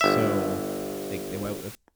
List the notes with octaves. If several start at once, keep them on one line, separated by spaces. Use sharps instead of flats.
G1 E5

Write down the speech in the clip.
So they, they went with